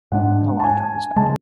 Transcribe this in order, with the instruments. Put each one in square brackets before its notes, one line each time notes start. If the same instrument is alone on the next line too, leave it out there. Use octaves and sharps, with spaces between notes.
[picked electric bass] G#2 G#3 D4 [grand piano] F#5
[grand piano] A5
G#5
[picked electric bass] C#3 G#3 [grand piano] A5